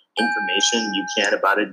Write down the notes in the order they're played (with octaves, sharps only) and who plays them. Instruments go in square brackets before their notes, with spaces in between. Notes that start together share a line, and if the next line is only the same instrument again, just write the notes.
[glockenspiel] G#5 G6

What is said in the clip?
information you can about it.